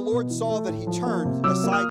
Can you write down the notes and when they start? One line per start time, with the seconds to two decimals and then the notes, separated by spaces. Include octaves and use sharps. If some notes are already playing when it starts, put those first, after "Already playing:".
Already playing: B3
0.12 B2
0.30 E3
0.49 A3
0.68 A2
0.87 F3
1.06 A#3
1.25 C3
1.44 F#3 D6 E6
1.64 A#3
1.72 D#6 F6